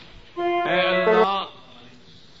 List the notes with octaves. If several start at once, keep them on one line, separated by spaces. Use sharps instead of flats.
F4 C6
C#5 E5
A3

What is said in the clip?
اے اللہ،